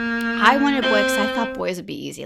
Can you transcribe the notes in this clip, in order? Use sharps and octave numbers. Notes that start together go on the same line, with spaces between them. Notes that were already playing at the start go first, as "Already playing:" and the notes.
Already playing: A#3
C4